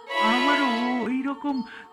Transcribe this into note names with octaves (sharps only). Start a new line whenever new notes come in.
D#4 F4 A4 C#5 E5 B5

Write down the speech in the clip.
আমারও ওই রকম